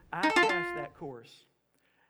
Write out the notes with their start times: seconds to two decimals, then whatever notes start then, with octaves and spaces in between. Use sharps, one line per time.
0.23 D#4
0.30 A4
0.36 F4
0.43 A4
0.49 F4